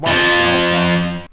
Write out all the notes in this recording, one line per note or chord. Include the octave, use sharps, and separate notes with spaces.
F2 F3